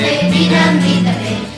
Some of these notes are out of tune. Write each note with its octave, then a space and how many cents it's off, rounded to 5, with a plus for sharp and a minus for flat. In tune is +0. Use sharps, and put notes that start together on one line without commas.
F3 +40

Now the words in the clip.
fer, vine amb mi també.